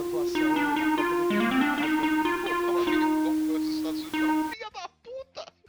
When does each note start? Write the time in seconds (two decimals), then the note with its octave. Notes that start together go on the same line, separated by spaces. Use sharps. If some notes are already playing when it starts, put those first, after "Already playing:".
Already playing: F4
0.35 D#4
0.56 D4
0.76 D#4
0.98 F4
1.30 G#3
1.40 A#3
1.51 C4
1.61 D4
1.78 D4
1.83 D#4
2.03 D#4
2.25 F4
2.46 F4
2.87 D#4
4.14 D#4